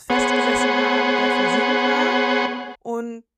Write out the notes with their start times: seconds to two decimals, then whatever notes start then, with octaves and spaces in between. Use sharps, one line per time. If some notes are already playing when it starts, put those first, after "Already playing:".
0.10 B3 G#4 C5 C#5 F#5